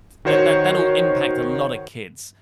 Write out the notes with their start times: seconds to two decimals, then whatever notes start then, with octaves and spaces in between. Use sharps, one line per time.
0.25 D#3 F#4 C5 C#5